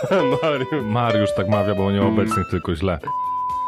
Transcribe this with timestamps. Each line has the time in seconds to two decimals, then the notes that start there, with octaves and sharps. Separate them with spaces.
0.19 B4
1.10 D5
1.52 D#5
2.01 A2
2.31 E6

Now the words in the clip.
Mariusz. Mariusz tak mawia, bo nie obecnych, tylko źle.